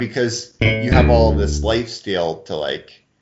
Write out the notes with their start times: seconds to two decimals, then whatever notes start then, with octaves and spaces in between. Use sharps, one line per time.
0.61 A2
0.92 D2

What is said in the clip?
because you have all of this life steal to like